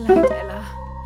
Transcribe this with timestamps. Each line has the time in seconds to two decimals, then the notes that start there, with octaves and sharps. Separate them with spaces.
0.09 F#4
0.16 E4
0.23 C5
0.30 D#5